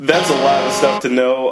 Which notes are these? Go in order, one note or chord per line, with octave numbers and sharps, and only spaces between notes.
F#3 G#3